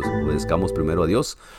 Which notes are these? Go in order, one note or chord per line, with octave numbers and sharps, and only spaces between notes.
G#1 A2 G4 B4 B5 A6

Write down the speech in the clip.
obedezcamos primero a Dios